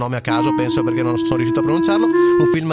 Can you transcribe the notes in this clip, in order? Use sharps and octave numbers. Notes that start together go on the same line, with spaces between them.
D#4
E4
F4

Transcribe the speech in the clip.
nome a caso penso perché non sono riuscito a pronunciarlo. Un film